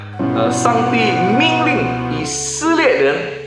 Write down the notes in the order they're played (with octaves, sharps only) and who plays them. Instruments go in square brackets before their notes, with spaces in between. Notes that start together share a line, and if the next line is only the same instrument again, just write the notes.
[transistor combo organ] B2 F3 [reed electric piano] G3 C#4 E4 [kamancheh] F#5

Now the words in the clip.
呃，上帝命令以色列人